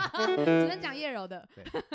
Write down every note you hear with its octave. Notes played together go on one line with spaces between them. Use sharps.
A3
F#4
D3
E3